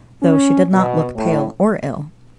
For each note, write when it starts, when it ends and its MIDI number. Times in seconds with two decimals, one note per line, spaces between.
0.23 0.63 61
0.73 1.07 47
1.16 1.44 45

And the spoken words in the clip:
though she did not look pale or ill.